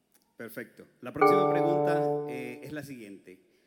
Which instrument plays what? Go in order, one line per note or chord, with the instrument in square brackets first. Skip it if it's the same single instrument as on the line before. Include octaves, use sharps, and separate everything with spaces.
[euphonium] D3 [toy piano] G#4 G5